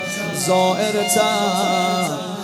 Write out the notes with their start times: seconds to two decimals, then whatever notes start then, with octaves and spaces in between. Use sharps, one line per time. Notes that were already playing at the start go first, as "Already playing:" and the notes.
Already playing: D5
0.43 F5
0.97 F5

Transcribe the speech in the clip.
زائرتم